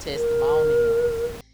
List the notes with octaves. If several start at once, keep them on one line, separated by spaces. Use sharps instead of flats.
A#4